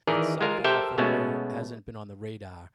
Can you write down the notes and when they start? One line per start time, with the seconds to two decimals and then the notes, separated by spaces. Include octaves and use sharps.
0.07 D#3 E3 G#4 A#4 D5 D#5
0.41 G#3 F4 A#4
0.64 G4 A4 A#4 C5 E5 G5
0.98 B2 G#3 A3 B3 C#4 F#4